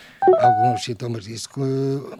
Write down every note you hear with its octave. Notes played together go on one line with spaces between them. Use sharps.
G5
F#4
E5
D#5
F#5